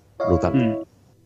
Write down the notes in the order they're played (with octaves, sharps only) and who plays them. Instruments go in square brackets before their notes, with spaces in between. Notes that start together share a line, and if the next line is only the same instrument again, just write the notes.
[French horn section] E4 [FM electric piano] C#5 D#5 F5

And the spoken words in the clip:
Brutal. Mm.